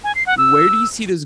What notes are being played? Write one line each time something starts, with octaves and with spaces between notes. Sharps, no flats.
G#5
C7
F#5
E6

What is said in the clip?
Where do you see this